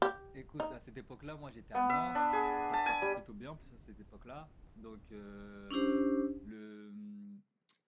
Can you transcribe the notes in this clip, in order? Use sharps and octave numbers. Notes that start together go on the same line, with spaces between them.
G4
D#4
B3
E5
D4
G#4
A5
G#5
G3
C#4 D4 E4 G4 C5